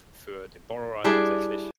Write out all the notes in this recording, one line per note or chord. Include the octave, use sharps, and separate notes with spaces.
G3 D4 E4 G#4